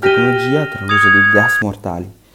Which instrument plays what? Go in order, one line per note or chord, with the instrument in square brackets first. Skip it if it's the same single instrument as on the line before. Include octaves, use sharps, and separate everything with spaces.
[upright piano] G4 [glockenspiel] F6 A#6 D#7 G7
[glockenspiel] D#6 G#6 C#7 F7